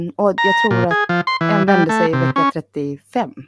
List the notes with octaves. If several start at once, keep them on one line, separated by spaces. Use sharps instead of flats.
A#5
A#2
G#4
F3
C6
E3
G3
A3
C3
C#4